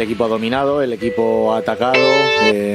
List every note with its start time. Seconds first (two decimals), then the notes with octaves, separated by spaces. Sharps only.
1.01 B4
1.95 G4 A4 D5 C6